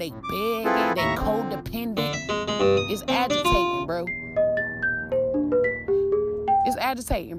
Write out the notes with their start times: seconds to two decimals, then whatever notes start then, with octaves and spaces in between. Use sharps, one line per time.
0.07 A2
0.24 D6
0.65 C4 E4 F4 G#4 A4 B4
0.98 D#2 A2 E5 A#5 C#6
1.19 D3 C4
1.97 D3
2.13 E5
2.29 G#3
2.48 G#3
2.60 G2
2.77 D#6
3.08 C4
3.30 D4
3.45 F4
4.07 C7
4.36 D#5
4.57 A6
4.83 G6
5.12 C5
5.34 D4
5.52 B4
5.64 B6
5.88 G4
6.12 G#4
6.48 G5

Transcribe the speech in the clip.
they begging, they codependent. It's agitating, bro. It's agitating,